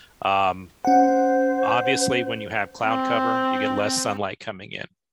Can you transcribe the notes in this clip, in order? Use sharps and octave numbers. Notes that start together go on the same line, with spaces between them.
C#4 C5 F#5
C4